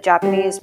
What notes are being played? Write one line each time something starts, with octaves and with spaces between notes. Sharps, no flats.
G3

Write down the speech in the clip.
Japanese